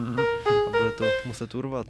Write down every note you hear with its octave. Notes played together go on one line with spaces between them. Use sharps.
A#4
G#4
A#4
C5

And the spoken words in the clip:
a bude to muset urvat.